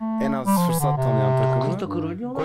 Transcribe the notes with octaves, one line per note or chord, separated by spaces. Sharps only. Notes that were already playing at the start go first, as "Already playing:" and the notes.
Already playing: A3
G3
F3
E3
D3
C3
G2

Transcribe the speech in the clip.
En az fırsat tanıyan takımı. Takır takır oynuyorlar.